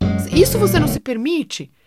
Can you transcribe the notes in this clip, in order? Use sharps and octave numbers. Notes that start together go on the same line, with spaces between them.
F#2 G3 G#3
F1 F3
A#2 G3
D1 B1 C#3 A3